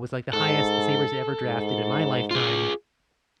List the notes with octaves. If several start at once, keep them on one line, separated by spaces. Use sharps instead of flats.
G#2 A4
G#2
F4 G#4